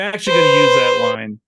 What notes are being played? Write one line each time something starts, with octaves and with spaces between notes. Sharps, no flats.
B4 C5